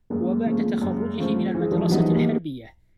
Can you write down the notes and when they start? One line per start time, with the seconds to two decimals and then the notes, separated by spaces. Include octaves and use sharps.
0.10 F#2 G#3 A#3
0.46 C#3 F3 A3 C4
0.82 F#2
1.18 C#3 F3 A3 C4
1.54 E3
1.61 G#3
1.72 F3 G3
1.89 E3 F#3 G3 B3 D#4
2.14 A#3